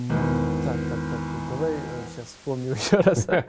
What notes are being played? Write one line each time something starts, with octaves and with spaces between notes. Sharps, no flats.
G#1 E2